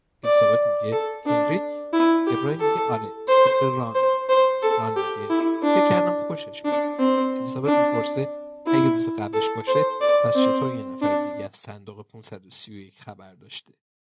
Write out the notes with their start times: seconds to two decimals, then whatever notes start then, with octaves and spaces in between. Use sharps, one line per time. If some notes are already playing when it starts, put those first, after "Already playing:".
0.25 D5
0.92 A4
1.26 D4
1.93 E4
2.27 G4
2.60 A4
3.28 C5
3.95 C5
4.29 C5
4.62 A4
4.96 G4
5.30 E4
5.63 D4
6.64 D4
6.98 C4
7.65 D4
8.67 E4
9.33 A4
9.67 C5
10.01 D5
10.35 C4
11.02 D4